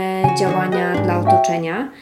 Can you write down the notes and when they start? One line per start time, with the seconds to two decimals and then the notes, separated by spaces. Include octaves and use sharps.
0.24 C#3 F#4 G#5
0.46 D3 D#3 F#4
0.72 G4 B4 D#5
0.94 G#2 D4
1.25 F#4 E5 G5